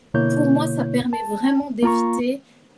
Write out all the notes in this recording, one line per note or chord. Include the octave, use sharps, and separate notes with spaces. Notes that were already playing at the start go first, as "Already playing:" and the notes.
B2 D3 A#3 E4 C#5 G6
A5
A#3 F4 A#5 C#6